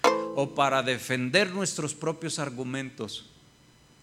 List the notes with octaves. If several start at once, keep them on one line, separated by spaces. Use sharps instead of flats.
E3 A3 C5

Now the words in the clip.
o para defender nuestros propios argumentos.